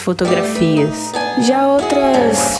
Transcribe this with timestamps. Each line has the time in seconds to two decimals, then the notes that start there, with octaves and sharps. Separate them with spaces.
0.25 G3 A3 B3 G4
0.55 B4
0.77 D#4
1.13 B3 D4 G#5
1.79 E4 F#4 G#4
2.13 G2 A#2 C#3 F3